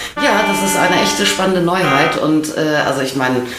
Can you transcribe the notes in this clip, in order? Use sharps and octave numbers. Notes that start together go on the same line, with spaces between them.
D4
F#3 B3 C4 D#4 A#4